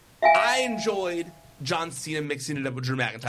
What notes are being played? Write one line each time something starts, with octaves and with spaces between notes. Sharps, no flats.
E5 F5 G#5